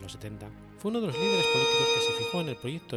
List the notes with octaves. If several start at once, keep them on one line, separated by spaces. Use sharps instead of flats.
A#4 D#6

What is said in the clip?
los 70, fue uno de los líderes políticos que se fijó en el proyecto